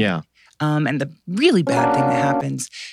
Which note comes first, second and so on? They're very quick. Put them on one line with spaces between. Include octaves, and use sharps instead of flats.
C#4 F#4 A#3 D4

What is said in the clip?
Yeah. Um, and the really bad thing that happens,